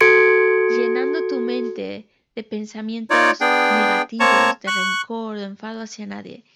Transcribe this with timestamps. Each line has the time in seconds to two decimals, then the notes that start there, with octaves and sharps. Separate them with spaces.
0.01 F#4 A4 C6 G#6 C#7 D7
3.10 D#4 F4 C#5 D5
3.41 B3 D4 G#4 G5
4.20 A#3 C4 C#5 A5 A#5 C#6
4.67 C#6 F#6